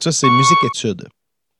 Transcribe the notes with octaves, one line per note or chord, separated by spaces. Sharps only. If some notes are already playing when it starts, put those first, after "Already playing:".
C#6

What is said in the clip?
Ça, c'est musique-études.